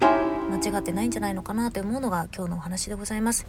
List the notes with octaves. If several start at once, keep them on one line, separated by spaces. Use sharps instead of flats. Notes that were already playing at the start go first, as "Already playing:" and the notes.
C#4 D#4 E4 G4 C#5 C6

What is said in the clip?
間違ってないんじゃないのかなと思うのが今日のお話でございます。